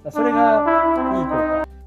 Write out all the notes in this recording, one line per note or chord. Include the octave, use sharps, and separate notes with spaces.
D4
E4
C4
D#4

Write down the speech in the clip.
それがいい効果。